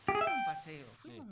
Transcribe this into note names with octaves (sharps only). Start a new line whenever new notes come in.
G4
G#4
E5
G5